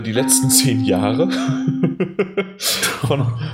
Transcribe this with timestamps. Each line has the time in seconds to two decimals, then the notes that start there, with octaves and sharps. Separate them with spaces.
0.16 C4 A#5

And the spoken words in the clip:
die letzten zehn Jahre von,